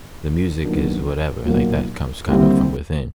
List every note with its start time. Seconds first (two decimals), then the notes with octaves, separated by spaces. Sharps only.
0.63 D#2 D#3 F#3 B3 D4
1.45 B1 A#2 F#3 A#3
2.26 D#2 D3 G3 C4 E4